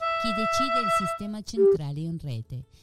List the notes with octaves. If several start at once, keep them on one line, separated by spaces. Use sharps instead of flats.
E5
G4